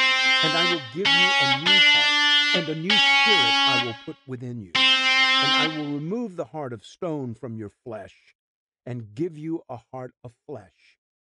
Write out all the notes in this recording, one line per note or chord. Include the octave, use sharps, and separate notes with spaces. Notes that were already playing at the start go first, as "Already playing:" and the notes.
Already playing: C4
C#4
D4
C#4
C4